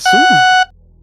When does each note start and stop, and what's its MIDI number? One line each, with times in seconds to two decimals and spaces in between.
0.06 0.63 78